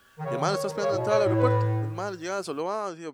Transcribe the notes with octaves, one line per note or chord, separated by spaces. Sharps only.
D#3
C#3 C#5
D#3
C#5
D#3
C#3 C#5
A2
B2
B2 C#5
A2
B4